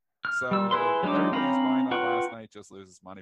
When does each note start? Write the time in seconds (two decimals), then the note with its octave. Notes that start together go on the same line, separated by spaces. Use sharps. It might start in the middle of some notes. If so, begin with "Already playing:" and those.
0.25 F6
0.51 G3 E6
0.71 E4 G#4 B4 C6
1.03 F#3 G#3 D4 D#4 D6
1.32 C4 C#4 F5 A#5 B5
1.91 F4 B4 F#5 G5 C#6